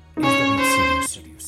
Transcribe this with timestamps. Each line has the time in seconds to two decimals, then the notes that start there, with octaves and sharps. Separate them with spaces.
0.17 D#4
0.23 C#4 C#5
0.59 C5